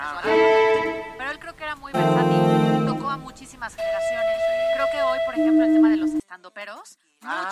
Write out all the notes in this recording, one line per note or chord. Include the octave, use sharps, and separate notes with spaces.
E4 A4
D#3 F3 A3 C4
E5
D#4